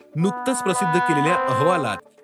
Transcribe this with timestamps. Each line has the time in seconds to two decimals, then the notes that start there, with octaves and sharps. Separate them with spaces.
0.20 B3
0.74 B3
1.27 C4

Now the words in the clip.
नुकतंच प्रसिद्ध केलेल्या अहवालात